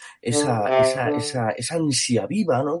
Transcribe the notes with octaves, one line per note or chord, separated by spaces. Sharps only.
D3
C3
D3